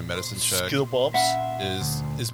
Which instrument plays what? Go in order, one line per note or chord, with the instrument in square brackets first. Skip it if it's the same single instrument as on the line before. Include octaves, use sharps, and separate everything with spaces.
[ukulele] C#4 F#5 B5 [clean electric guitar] E5
[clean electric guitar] D2